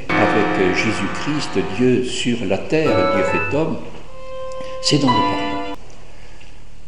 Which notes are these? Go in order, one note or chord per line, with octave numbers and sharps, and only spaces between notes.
G#1 G#2 F3 C#7
G#2 D4 E4 C#5 D#5 E6
B3 G#4 B4 C5
G2 A5
C5
D4 B4 F5 B5